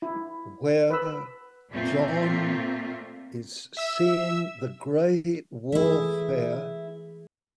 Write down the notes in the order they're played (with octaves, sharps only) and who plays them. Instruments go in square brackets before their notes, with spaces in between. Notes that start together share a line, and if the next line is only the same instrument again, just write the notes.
[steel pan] E4
B4 E6
[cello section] A#2 A3 A#3 C4 F4 E5
[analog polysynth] E5 E6
[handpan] E3 A3 G#4 [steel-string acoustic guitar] E4 E5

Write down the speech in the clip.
where John is seeing the great warfare